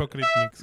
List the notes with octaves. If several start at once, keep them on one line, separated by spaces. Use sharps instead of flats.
E5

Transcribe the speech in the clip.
Mix.